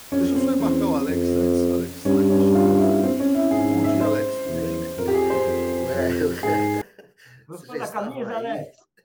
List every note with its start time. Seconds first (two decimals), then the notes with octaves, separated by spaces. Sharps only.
0.12 F2 C#4
0.36 C4
0.60 E2 C4
1.09 F2
2.05 G2 C#4
2.30 C#4
2.55 F4
2.78 E4
3.03 C4
3.20 C#4
3.35 E4
3.51 G#2 G#4
3.84 E5
4.01 C5
4.49 E2
4.97 F2 A#4
5.08 G4
5.14 G#4
5.30 C5
5.46 F2
5.94 F2
6.43 G#2 G#4